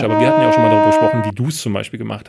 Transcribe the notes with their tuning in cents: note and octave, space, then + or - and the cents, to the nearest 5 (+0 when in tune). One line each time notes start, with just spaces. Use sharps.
D#4 +10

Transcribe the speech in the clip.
Ja. Aber wir hatten ja auch schon mal darüber gesprochen, wie du es zum Beispiel gemacht